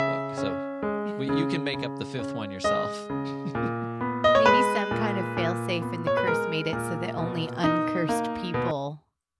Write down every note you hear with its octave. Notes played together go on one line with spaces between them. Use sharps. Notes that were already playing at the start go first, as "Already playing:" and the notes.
Already playing: C#3 E5
C#4
G#3
C#3
C#3
C#4
G#3 D#5
C#3
A#2
B3
D#5
C#5
G#3 B4
A#2
A#2
B3
C#5
B4
G#3 A#4
A#2
B2
D#4
A#3
B2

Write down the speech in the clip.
book. So we, you can make up the fifth one yourself. Maybe some kind of failsafe in the curse made it so that only uncursed people